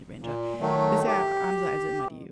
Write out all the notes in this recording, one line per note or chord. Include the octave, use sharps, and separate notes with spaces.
A#2
D#3 F#3 A3
G4